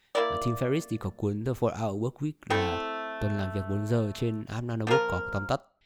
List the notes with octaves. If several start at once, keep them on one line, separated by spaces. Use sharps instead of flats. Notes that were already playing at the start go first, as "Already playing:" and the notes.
A#3 E4 A#4 D5
A3 C4 E4 A4
F3 A#3 F4 A#4